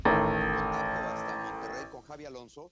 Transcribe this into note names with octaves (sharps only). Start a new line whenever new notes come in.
A1 D#3 A3 A#5